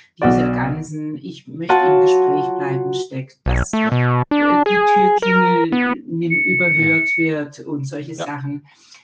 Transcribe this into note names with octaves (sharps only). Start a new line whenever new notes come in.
B1 F#4 D5
F#3 F4 F#4 A5
B1
A3
B2
D4
G#4
A#4
B3
C#7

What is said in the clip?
dieser ganzen, ich möchte im Gespräch bleiben, steckt, dass ja. Äh, die Türklingel überhört ja. wird und solche Sachen